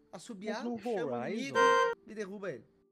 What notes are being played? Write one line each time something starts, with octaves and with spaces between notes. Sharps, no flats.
A#4 C5 G6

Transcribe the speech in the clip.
Assobiar, no chama inimigo e derruba ele.